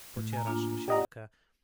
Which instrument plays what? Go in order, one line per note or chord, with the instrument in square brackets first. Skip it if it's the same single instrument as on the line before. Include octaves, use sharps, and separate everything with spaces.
[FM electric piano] A2
[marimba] G#5 A#5
A#3 D4 F4
[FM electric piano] G4 D#5 A#5 [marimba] D5 F#5